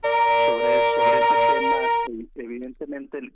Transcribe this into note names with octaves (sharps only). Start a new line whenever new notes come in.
A#4 D5